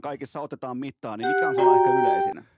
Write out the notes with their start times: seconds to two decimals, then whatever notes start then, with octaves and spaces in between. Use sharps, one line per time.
1.23 G4 F#5
1.58 F#4 D5 G5 A#5